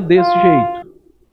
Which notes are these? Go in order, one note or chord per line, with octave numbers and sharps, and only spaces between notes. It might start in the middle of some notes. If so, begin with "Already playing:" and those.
F4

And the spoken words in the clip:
desse jeito.